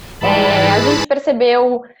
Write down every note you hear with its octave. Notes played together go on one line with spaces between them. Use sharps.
G#2 E3 G#3 A5 B5